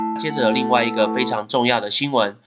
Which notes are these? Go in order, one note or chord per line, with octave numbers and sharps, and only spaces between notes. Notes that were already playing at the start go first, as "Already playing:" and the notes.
Already playing: A3 E4 A5
A3 F#5
A4
E4 B4
C#6
A3 B5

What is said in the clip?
接着另外一个非常重要的新闻。